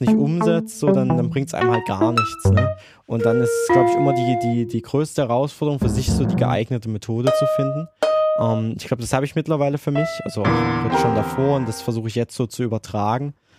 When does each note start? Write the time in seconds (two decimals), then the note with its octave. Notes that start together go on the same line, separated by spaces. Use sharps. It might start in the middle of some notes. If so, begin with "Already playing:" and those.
0.07 A3
0.41 A3
0.87 G3
1.10 E3
1.61 F#4
1.74 A#5
2.01 E4
2.18 E6
2.45 G2
2.57 D#5
3.19 A#4
3.70 F4 F5
5.81 C2 G#2 G#3
6.07 D2 G2 F3 A3
6.23 A2 F3 G3
6.37 B2
7.27 D#5
8.03 D#5
9.95 E5
10.45 E2 A#2 D3 E3
10.90 C4 G4 A#4